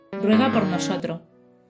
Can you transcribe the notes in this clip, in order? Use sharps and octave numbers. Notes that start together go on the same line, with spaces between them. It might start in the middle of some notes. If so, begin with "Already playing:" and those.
G3
G#2
D#3
C#4